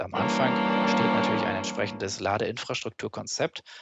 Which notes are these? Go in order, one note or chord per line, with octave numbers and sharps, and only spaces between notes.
E3 G3 A#3 C#4 D4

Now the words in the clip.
Am Anfang steht natürlich ein entsprechendes Ladeinfrastrukturkonzept,